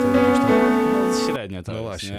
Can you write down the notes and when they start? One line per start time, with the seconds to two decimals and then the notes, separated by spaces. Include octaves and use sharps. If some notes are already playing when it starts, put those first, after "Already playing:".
Already playing: B3 C#4
0.14 B3 C#4
0.48 A3 B3